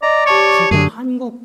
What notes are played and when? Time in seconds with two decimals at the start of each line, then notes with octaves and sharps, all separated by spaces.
0.03 D5 D#5 A#5
0.26 G4 C#5 A5 C#6
0.71 F#2 D3 G#4